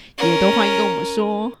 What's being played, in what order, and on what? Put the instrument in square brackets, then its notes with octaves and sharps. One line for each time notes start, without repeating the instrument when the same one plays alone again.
[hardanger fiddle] C#4 A#4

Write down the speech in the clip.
也都欢迎跟我们说。